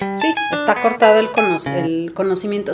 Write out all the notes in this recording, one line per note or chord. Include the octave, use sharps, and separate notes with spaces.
G3
A5
G#5
D4
B3
B4
G#5
C#3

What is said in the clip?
Sí, está cortado el, cono- el conocimiento.